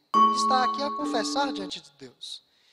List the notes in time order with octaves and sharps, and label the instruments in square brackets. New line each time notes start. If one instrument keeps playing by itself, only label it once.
[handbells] A3 E4 G#4 C#6
C#6
D4 A4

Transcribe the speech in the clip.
Ele está aqui a confessar diante de Deus.